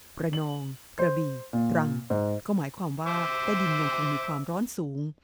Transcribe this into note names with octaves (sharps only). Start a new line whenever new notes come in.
F#7
C5
A#2
G#2
C5 E5 D6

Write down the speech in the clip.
ระนองกระบี่ตรังก็หมายความว่าใต้ดินยังคงมีความร้อนสูง